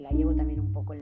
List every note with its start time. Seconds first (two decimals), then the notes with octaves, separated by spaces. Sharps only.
0.11 B1 D4 D#4
0.56 G2